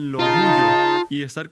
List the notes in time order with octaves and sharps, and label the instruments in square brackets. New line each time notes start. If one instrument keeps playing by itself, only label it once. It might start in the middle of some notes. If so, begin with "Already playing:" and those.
[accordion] C#3 D#4 [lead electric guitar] F4 [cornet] A5